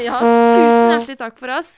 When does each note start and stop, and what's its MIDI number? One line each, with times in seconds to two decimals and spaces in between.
0.22 1.02 58